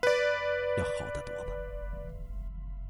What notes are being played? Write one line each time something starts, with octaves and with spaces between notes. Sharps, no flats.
B4 D5